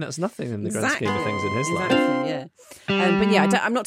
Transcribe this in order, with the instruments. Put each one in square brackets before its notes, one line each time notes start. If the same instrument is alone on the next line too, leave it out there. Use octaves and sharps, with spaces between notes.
[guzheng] G#3 B3 [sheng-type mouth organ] C6
[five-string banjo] C4 [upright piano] D4 F4 [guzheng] F5 A5
[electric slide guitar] G3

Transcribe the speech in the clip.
that's nothing in the grand scheme of things in his life. exactly, yeah. Um, but yeah, I don't, I'm not